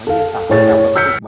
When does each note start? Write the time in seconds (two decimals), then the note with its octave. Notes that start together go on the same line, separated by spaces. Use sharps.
0.07 A4 F5
0.50 A2 G#4 C#5 A6
0.68 C#5
0.96 E6 F6 G6 B6 C#7